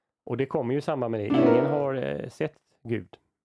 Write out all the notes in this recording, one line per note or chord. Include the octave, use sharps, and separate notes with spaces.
B3 C#4 D4 E4 A#4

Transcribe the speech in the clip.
Och det kommer ju samman med det. Ingen har eh, sett Gud,